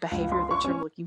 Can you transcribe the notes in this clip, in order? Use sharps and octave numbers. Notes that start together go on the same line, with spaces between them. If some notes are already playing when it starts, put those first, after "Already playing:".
C#2
C6
C#6
C#4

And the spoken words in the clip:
behavior that you're looking